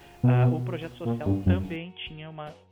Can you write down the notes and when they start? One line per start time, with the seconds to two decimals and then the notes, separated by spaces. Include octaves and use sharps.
0.23 B2
1.05 A#2
1.26 G2
1.46 F#2